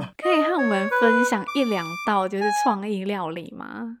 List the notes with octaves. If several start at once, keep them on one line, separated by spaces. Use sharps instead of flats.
D#5
C#5
B4
D6
G#5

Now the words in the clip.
可以和我们分享一两道就是创意料理吗？